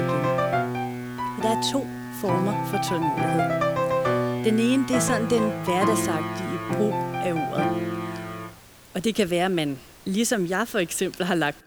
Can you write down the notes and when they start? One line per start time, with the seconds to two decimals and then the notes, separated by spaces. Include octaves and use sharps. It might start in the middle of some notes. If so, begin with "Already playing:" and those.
Already playing: C3 F3
0.08 C5
0.24 C5
0.38 D5
0.53 B2 F5
0.75 G5
1.18 B5
1.40 B2 A5
2.28 C3 B5
2.31 E3
2.51 A5
2.73 G5
2.88 B5
3.02 A5
3.17 C3 E3 G5
3.28 G5
3.39 F5
3.50 E5
3.61 D5
3.76 C5
3.90 C5
4.05 B2 D5
4.93 A2 E3 E5
5.07 C5
5.38 C5
5.67 B5
5.81 A2 F3 C6
6.69 C3 F3
6.91 A5
7.14 G5
7.36 G5
7.58 F3 G5
7.61 A2